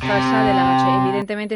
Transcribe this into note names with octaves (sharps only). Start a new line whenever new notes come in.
C3